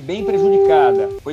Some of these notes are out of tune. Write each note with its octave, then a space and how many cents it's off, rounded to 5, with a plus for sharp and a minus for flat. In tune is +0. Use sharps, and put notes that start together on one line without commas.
G4 +5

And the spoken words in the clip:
bem prejudicada. Foi